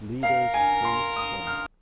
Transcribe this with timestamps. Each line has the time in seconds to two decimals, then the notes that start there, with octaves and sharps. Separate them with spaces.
0.22 A#4 F5
0.54 G#5
0.85 C6
1.16 D#6
1.47 F6